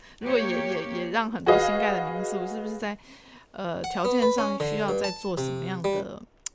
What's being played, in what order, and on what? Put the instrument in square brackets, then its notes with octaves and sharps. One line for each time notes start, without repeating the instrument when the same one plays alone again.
[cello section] A#3 G4 C#5
[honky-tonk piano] F#4 G#4 B4 D#5 F5
[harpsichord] F#5
B3
B4
C#4
D3
G2
A5
C3
G3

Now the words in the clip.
如果也也也让很多新盖的民宿，是不是在呃条件上需要再做什么样的